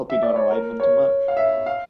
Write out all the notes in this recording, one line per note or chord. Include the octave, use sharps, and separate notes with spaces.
E5
D5
C#5
A#4
C#5
F5
E5
F5